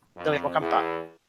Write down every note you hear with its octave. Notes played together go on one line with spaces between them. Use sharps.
F2
E2